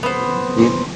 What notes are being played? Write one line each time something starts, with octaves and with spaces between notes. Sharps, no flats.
B3 C5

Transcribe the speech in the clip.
Yeah.